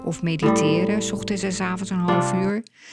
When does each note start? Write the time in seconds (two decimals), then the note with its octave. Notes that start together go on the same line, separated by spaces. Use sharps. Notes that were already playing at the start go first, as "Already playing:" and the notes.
Already playing: C4
0.42 A2 G3
2.08 C3 G3 D4 F4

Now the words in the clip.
Of mediteren, s ochtends en s avonds een half uur.